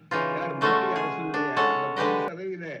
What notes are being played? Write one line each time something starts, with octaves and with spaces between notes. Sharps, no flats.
C#3 E3 D#4 F4
G#3 A3 C#4 F4 F#4 E5
G#4
D4
G#3 C#4 A4 C#5 F#5
D3 G#3 G4 B4 D#5